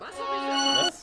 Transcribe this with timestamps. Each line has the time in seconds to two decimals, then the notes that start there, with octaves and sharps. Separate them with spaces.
0.12 C#4 F#4
0.54 F#6